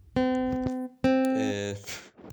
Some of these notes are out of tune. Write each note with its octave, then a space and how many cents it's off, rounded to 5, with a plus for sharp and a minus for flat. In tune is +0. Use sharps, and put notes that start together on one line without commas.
C4 -40
C4 +5